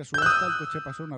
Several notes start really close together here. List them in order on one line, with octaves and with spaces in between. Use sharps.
G6 E6 F#6 D#6